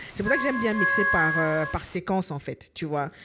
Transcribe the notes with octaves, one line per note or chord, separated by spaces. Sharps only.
C#5 C6 C#6 G#6